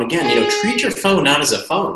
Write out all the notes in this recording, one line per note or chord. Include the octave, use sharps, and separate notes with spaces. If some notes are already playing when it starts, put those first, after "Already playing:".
G#4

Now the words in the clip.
Again, you know, treat your phone not as a phone.